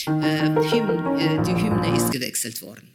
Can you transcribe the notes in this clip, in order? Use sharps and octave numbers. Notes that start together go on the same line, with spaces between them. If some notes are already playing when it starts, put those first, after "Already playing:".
D#3
D#3
D#3
A#4
A#4
A#4
C#4
D#3
A#1
A#1
A#1
A#2